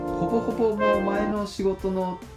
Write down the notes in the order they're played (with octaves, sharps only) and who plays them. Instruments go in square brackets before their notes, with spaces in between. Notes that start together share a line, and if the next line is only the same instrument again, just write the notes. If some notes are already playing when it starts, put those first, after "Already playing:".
Already playing: [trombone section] D3 F3 A#3 D4 F4
[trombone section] A#1 A#2 G3 A#3 D#4 [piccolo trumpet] C5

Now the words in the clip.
ほぼほぼもう前の仕事の